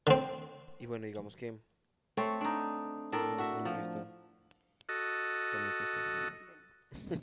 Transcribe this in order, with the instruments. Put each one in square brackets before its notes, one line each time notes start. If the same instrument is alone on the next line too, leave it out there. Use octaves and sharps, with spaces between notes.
[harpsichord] D3 C4
[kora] A3 C4 C#5
D4 D#4
A2 D4 A4 A#4
F#4 E5
F3
[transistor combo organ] F#4 A4 D#5